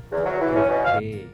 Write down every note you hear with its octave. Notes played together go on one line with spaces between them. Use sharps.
E2
F#3
E3
C#4
B2
F5